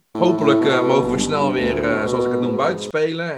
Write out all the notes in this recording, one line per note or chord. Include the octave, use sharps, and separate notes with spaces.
A2
A2
B2
G1
G2
D2
B2
G#2